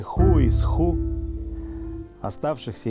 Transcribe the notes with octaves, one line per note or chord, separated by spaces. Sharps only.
G#1 C#2 G#2 E4